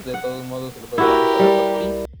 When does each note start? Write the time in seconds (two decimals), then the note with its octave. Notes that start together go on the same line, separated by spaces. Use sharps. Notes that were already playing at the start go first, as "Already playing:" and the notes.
0.14 F#5
0.98 E4 F#4 G4 A#4 B4
1.39 G3